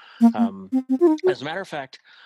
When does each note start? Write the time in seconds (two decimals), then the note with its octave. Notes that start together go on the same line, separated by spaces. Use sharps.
0.21 A#3
0.38 A#3
0.72 C4
0.89 C4
1.00 F4
1.07 D#4
1.23 F#4